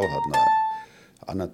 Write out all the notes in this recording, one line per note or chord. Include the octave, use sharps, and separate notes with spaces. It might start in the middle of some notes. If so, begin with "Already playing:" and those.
A#5
A5